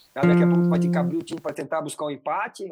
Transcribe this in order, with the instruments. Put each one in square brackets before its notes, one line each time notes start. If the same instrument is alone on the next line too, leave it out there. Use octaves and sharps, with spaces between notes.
[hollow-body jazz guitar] F3